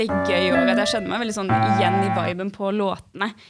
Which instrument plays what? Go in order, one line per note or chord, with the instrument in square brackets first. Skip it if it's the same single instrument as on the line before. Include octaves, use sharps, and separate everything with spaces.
[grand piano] F#2 [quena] D5
[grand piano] E5 G#6
[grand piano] A2 [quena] G5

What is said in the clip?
litt gøy òg. At jeg kjenner meg veldig sånn igjen i viben på låtene.